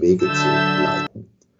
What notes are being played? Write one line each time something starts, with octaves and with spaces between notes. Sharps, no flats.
D3 F#3 E5 A5 E6 G6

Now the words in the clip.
Wege zu leiten.